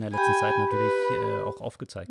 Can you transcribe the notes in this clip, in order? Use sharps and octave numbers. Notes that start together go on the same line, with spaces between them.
G4 G5 G#5 B5
B4